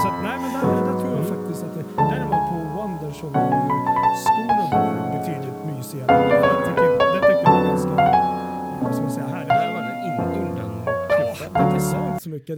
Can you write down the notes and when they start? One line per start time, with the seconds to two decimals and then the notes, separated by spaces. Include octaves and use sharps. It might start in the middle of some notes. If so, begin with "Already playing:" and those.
Already playing: F2 B5
0.62 G#2 F#3 B3
1.98 D2 D3 F3 G#3 A5
2.32 G#5
3.34 B2 F#3 C#4 F#5
3.52 G#5
3.70 B5
3.87 A5
3.96 B5
4.03 A5
4.26 A5
4.49 G#5
4.72 G#2 F3 A3 C#4 F#5
6.08 F2 C#3 G#3 B3 F5
6.31 D5
6.43 C#5
6.77 B4
7.00 C#5
7.22 D5
7.45 F2 D3 F#3 B3 A5
7.98 F5
8.06 F#5
8.13 G#5
8.81 B2 A3 C#4
9.50 F5
10.18 F#2 F3 B3
10.87 C#5
11.10 D5
11.55 D2 D3 F#3 F5